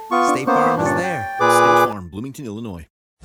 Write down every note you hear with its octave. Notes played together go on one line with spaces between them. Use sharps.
B3 F4 C#6
A#3 B3 C5
G2 A#2 D4
G5
A#2 G#4 B4 D6